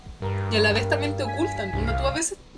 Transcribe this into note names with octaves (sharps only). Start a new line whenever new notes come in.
G2 A#4
G#5 B6
C2 G2
F5